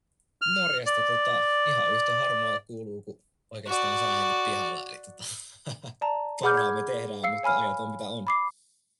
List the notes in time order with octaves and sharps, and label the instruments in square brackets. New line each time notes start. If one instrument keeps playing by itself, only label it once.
[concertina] F6
D5
[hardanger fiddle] F#4 D5
[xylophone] D5 A5 A#5
G#4 F#5 B5 D6 F6 G6
G#6
F5 E6 C7 C#7
C#5 G#5 B5 F6
B5 D6 C7